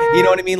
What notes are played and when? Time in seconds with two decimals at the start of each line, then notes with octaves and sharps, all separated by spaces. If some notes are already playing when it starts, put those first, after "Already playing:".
Already playing: A#4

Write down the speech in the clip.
You know mm-hmm. what I mean?